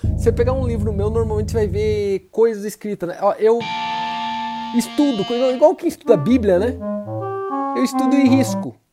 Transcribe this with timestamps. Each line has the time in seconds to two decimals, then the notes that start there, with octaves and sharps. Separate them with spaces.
0.03 G1 D#2 G#2
3.61 A#3 G5 A5
6.05 D4
6.30 E2
6.52 F2
6.78 G#3
7.05 A2
7.21 G4
7.51 C#4
7.93 C4
8.26 A2
8.46 G3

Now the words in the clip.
Se você pegar um livro meu, normalmente você vai ver coisas escritas, né? Ó, eu estudo, igual quem estuda a Bíblia, né? Eu estudo e risco,